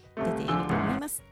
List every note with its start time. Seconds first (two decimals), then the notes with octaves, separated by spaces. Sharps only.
0.17 G1 C3 A3
0.48 D1 D3 F3 G#5 E6 G7
0.69 G#1 C#2 G#2 E3